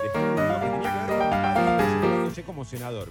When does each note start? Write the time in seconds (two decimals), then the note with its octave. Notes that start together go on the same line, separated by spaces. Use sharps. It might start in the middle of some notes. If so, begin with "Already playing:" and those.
Already playing: C#5
0.14 D#3 A#3
0.37 G2 D#5
0.50 F5
0.61 G3 A#3 F5
0.73 G#5
0.84 G2 G5
1.08 G3 A#3 D#5
1.20 G5
1.31 G2 F5
1.44 G5
1.55 F3 A#3 F5
1.67 F5
1.79 G2 G#4
2.02 F3 A#3 G4